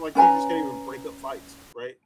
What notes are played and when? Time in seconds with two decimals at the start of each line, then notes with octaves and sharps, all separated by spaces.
0.15 C#4 B4 G#5 A#5